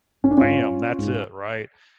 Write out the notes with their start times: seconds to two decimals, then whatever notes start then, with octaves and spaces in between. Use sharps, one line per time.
0.24 C#4
0.31 D4
0.37 G#2 C#4 F4
0.98 G#2